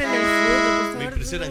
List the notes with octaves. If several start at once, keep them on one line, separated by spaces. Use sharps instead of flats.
G#3 E4